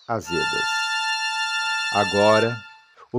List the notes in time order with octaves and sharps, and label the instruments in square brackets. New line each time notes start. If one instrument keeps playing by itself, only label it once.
[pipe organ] A5 F6